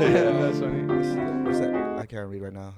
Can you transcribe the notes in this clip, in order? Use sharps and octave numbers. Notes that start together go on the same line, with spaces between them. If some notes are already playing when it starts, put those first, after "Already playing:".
F3 F4 G4
D3
A3
D3
C4 F4 G4
G3
E4 F#4
C4
F4 G4
D#4
A3 F#4 G#4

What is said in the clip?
yeah, that's funny. And she's like, "What is that?" I can't read right now.